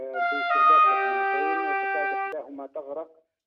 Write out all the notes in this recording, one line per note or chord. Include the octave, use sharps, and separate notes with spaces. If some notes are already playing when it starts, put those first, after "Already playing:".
F5
D#5
G4
G4